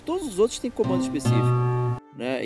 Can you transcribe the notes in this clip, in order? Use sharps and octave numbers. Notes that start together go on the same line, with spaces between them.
C3
B2